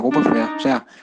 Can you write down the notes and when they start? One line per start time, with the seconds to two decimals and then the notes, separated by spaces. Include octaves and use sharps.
0.11 D4
0.40 D#4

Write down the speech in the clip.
Copa FA. O sea,